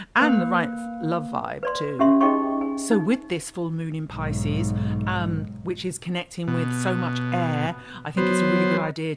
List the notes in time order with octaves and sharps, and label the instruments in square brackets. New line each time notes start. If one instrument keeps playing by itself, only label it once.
[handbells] A#3 B4
[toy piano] B4 D5 C6
C#4 G4 E5 C6
D#4 G#4 D#5 G5 C6 C#6
G#5
D#4
[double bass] B1 G#2
[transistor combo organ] B2
[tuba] F#3 [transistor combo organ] B3 C5